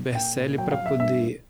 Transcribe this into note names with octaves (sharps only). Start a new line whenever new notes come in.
A#2 G5
A#2
F#3 G5
F5
F#3
E5
G2 E5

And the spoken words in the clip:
Berceli para poder